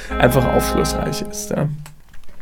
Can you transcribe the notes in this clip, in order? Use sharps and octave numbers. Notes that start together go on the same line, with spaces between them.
A#1 G#3 C4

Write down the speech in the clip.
einfach aufschlussreich ist. Ja.